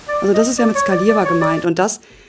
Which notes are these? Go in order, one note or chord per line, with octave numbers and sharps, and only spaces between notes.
D5
D#5
D5
C#5
D5
D5
C#5
D5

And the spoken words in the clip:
Also das ist ja mit skalierbar gemeint und das